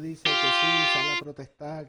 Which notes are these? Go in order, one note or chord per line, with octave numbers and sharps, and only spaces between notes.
F4 G4